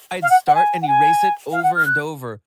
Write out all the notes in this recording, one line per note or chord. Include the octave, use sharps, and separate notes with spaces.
F5
F#5
F#5
G#5
F#5
G#5
F5
F#5
F6
F#6